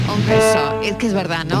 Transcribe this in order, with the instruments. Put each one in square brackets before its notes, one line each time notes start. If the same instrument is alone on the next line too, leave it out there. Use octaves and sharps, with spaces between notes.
[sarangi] A3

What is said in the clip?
Un beso. Es que es verdad, ¿no?